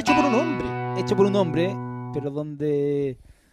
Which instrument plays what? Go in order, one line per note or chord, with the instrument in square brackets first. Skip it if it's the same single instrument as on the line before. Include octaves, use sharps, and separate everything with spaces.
[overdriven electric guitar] B2 [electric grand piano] F#5 B5 E7